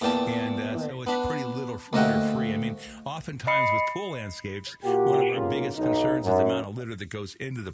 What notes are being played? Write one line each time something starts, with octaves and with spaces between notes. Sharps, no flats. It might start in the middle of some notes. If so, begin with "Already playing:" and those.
E2 A#2 D5 G5 A5
B3 D4
D2 A#3 D#5 E5 F#5 G5
D#5 B5 C7 C#7
A#2 F#4 G4
B1 C#3 A#3 F4
B1 D#4
F#2